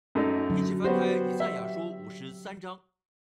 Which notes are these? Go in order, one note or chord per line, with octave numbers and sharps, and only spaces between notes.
F#2 A3 D#4
D3 F#3
B3 F#4 G4 C5 C#5
E5